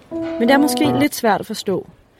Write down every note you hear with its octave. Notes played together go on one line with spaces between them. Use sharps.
E4
B3
B2